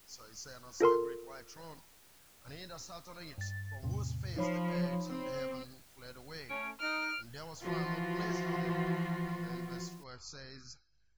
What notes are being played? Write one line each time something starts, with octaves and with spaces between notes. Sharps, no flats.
F4 A4 A#4 C6
G2 A6
E2 A2 C3
F3 D#4 C#5 B5
C4
A3 C#4 D7
D#4 F6 D7
E3 F3 F4 F#4